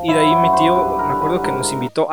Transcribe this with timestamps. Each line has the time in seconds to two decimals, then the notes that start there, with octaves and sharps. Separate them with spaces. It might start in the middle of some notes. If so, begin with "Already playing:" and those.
Already playing: F3
0.08 F#3 E4
0.31 F#4
0.42 F#2
0.53 C5
0.75 G2 B4
0.99 A#4
1.10 D3
1.21 B4
1.44 G#2 A#4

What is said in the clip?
Y de ahí mi tío, me acuerdo que nos invitó